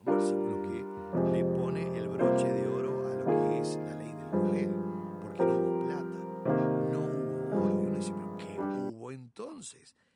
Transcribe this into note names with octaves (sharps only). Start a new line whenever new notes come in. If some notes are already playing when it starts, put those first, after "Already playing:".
G3 D4 F4 A#4
F2 C3 F3 G#3
C3 G3 A#3 F4 C5
D#3 A#3 F4 G#4
G2 F3 G#3
F3 C4 G4 A#4
C3 D#3 A#3
G2 F3 G#3
G3 D4 G4